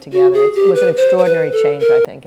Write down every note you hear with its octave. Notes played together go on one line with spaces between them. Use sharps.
F#4
G#4
G4
B4
C5
C5
B4
A4
A#4